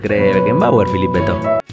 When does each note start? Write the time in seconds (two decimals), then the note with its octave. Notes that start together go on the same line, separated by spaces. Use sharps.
0.09 C#5
0.17 B2 F#3 B4
0.68 B2 F#3
1.18 E3 C#5
1.22 A2
1.44 E5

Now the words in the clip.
cree Beckenbauer, Filipeto.